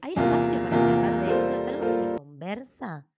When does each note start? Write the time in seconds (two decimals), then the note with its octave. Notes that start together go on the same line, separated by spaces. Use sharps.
0.16 E2 C3 E3 A#3 F4
0.71 E2 C3 E3 A#3 F4
1.27 G3 A#3 F4 A4 C5
1.81 G3 A#3 F4 A4 C5